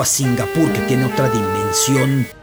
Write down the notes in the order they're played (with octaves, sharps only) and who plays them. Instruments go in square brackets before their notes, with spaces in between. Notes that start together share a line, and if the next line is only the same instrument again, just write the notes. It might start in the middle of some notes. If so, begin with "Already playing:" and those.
[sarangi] G4
[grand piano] G#3 A#3
[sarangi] A4
[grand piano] D4
G#6 B6 C#7